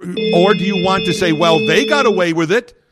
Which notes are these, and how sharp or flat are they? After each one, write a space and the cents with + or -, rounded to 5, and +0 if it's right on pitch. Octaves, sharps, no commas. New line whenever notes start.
F3 +0 G#3 +30 A4 +0
A3 -40 A4 +0